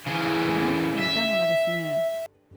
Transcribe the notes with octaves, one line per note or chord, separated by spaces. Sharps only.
C#3 E3
E5